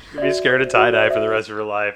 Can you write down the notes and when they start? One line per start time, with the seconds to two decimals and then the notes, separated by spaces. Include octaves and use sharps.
0.18 D5
0.22 F#4 E5
0.49 C5
0.75 F#4 D5
0.93 D5
1.02 C5
1.10 E5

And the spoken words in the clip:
Gonna be scared of tie dye for the rest of her life.